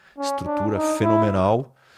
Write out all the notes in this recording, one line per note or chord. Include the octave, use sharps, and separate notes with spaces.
C#4
D4
D#4
E4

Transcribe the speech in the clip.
estrutura fenomenal